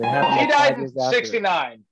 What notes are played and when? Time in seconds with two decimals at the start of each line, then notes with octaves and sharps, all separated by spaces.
0.03 G#5
0.13 C5
0.22 A#5
0.32 G#5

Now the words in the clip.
It happened she like died in '69.